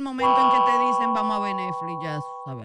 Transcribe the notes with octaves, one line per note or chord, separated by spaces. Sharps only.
B4 G5 B5 C#6